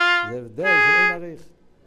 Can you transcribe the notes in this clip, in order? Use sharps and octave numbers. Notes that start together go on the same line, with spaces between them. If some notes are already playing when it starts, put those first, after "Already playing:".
Already playing: F4
G#4